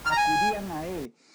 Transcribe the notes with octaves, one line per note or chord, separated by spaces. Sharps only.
F6
A#5
G#5